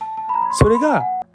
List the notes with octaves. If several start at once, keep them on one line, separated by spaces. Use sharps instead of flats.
A5
A5
B5
A#5
B5
C6
C#6
C6
B5
A#5
G#5
F#5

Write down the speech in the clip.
それが